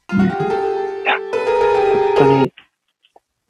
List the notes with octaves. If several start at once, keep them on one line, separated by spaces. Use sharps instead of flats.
F4
F#4
G4
G#4
G4 A4
A4 B4
G#4 A#4
G#4 A#4
G4 A4
G#4 A#4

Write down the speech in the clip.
に。いや、本当に、